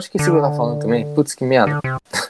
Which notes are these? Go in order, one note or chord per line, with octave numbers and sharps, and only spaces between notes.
D3
D3
C3